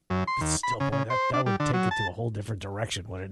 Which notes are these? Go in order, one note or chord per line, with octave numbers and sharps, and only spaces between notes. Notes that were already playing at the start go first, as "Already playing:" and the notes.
F#2
C6
D#2
B5
C#3
C#3
C5
D4
G3
D3
F#3
A5